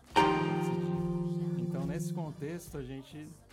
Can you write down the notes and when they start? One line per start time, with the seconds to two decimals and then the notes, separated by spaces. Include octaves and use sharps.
0.16 D#3 F3 G4 G5 A#5